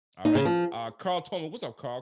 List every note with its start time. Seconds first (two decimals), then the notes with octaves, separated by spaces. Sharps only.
0.25 D#4
0.35 C#3
0.45 F3